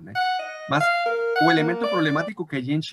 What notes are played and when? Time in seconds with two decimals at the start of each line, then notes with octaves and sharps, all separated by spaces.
0.15 F#5
0.39 D#5
0.80 F5
1.06 A#4
1.36 F#5
1.57 A#3
1.84 D5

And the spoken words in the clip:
Né? Mas elemento problemático que a